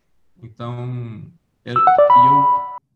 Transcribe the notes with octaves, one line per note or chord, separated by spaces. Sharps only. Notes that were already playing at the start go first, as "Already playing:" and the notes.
E6
F#5
D5
B5